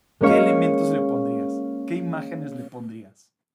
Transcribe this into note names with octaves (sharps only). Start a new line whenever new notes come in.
G#3 A#3 C#4 C#5 F5